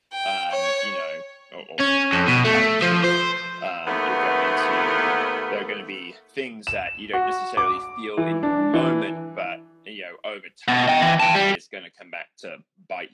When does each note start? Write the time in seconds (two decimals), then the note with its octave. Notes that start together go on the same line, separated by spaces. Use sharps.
0.13 G5
0.52 C#5
1.80 C#4
2.13 F2
2.28 B2
2.45 A3
2.82 F3
3.04 C5
3.87 D#2 A3 B3
6.67 E7
7.13 F#4
7.57 D6
8.17 E3
8.43 D4
8.74 E3
10.68 B2
10.88 D#5 G5
11.02 E3
11.20 G5 A5
11.35 G3